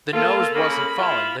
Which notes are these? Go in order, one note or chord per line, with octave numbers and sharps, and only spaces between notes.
A#3 F4 A4
C#3 A#3 B5
E4 F4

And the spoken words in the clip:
The nose wasn't falling, the